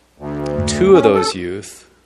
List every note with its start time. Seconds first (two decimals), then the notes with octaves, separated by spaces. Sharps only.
0.18 D2
0.93 C#4
1.14 A4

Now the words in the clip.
two of those youth